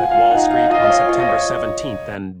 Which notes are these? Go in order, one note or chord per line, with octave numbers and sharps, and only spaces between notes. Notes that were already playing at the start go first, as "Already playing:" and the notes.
Already playing: F4 F#5 G#5
F5
F5
D#4 F#5
F5
F5
F4 D#5
D#5
C#5
F4 C#5
D#5
C#5